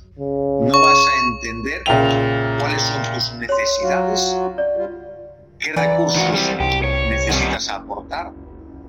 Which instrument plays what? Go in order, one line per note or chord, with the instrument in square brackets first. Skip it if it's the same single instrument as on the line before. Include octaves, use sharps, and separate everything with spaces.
[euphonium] C#3
[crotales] C#6
[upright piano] A#2 C#3 E5 G5 F7
[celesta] C#5 C6
[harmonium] F#3 F4 F#4
[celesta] D5
[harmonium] G3 F4
[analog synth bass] E3 [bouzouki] D5 F#5 A#5
[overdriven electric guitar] D#3 F#4
G3 C4
[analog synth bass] C2 [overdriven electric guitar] G4
[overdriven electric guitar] C#5
[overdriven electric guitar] D#3 G3 [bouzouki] C4 C#4 F#5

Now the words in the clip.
no vas a entender cuáles son tus necesidades, qué recursos necesitas aportar,